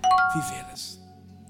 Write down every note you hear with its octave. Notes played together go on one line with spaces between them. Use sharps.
F#5
C#6
F6